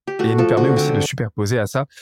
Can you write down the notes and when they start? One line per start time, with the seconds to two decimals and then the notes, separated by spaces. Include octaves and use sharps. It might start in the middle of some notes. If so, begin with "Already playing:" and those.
0.07 G4
0.19 A3 F#4
0.38 F3 A4
0.57 D3 F#4
0.76 D3 C4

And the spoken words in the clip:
et nous permet aussi de superposer à ça